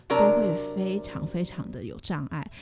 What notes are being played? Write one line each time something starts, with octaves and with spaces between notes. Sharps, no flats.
C3 F#3 D4 A#4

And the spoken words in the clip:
都会非常非常的有障碍。